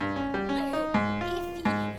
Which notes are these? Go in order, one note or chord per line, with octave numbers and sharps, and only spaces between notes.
G2
C#4
G3
C#4
D#4
G#2
F4
G#2